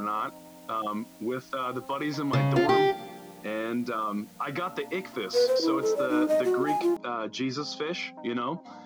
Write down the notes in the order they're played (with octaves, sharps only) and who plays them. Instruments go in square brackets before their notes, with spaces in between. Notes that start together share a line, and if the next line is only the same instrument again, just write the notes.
[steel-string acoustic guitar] C#3
F4
G4
[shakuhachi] B4
C5
E4
A4
D5
D#4
D#5
F#4
G#5
F4